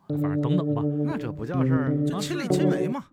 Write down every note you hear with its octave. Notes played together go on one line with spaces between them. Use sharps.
D3
C3
D3
D3 F#3